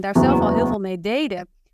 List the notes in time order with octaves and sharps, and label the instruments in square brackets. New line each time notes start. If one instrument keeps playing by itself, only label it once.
[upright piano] F#1 E2 C#3 E3 F#4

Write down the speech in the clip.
daar zelf al heel veel mee deden.